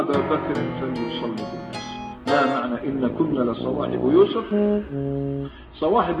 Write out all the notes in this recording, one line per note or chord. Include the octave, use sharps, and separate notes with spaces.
F#2 C#3 E3 F#3
B2 F3
A#4
F4 C#5
G#3 E5 G#5
C#4 D#4 A4 C5 C#5 F5
A1
B1
G#3
C#3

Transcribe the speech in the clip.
أبا بكر فليصلي بالناس. ما معنى إن كن لصواحب يوسف؟ صواحب